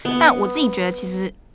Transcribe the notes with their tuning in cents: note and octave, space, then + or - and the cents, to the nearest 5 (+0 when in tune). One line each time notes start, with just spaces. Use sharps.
B3 +5